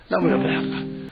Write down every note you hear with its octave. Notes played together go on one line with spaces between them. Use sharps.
C4
G3
C#3
D#3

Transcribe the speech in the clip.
لا بد يعطي حقه.